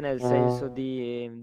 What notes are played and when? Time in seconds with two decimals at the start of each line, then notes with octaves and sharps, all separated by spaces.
0.21 B2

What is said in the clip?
nel senso di